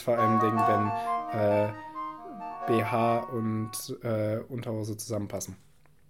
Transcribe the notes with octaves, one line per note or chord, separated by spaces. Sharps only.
F#4 C#5
D#5
A#3
A5
F#5
A#3 A5
C6
D#4
A#5
D#4 A5
A#5
D#4
C6
A#3
A5
F#4
C#5
F#4 A5
A5
A#5
F#4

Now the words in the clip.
vor allem Ding, wenn äh, BH und äh, Unterhose zusammenpassen.